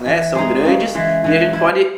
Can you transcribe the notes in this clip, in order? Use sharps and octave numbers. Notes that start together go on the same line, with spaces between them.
E3
G#3 D#4
C#3
E3 G#3
E3
E4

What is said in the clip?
né? são grandes e a gente pode